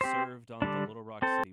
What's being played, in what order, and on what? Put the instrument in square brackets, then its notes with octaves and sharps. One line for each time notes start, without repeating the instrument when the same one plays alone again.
[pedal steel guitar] C4 G4 C5
D3 G3 D4
C4 A4 C5